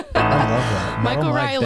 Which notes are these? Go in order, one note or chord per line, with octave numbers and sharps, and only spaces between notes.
A1 A3 D#4 F#5 E7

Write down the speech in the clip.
I love that. Metal Michael Mike, Riley.